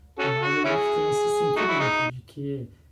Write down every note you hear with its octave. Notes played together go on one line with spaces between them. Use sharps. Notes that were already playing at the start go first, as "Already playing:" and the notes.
C#4 F#4 A4
F#4
C#4 E4 G#4
A3 D#4 F#4
E4
G#3 D#4